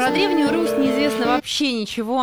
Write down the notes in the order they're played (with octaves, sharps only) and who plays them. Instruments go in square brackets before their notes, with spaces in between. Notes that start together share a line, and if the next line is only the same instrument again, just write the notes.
[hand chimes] A4
[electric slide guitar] D4 [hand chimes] A#4
[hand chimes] A4
[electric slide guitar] A3 [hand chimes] A#4
[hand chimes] A#4 D5
[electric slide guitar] A3
D4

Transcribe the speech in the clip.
Про Древнюю Русь неизвестно вообще ничего.